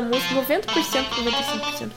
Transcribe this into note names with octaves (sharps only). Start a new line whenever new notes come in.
F3
A3
G3
A3
A#3
A#3
C#4
D4
D4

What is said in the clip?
música, 90%, 95%